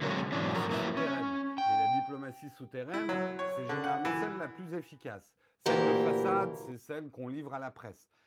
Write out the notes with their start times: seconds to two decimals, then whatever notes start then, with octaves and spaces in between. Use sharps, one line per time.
0.01 D3 F#3 G#3 C4 C#4
0.32 G#2 E3 F#3 C#4 D4
0.54 F3 F#3 A#4
0.71 F#3 A#3 D4 E4 B4 E5
0.97 C#4
1.58 G5
2.94 E4
3.09 F#3
3.39 C#5
3.69 D3
3.84 F#5
4.05 E3
5.66 D2 A#2 E3 G4 A#4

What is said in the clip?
la diplomatie souterraine. Et la diplomatie souterraine, c'est généralement celle la plus efficace. Celle de façade, c'est celle qu'on livre à la presse.